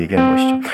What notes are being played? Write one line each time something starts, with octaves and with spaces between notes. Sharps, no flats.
C4